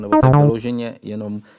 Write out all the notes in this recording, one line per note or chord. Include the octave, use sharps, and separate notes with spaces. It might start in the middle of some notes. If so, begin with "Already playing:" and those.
D#4
C3
D3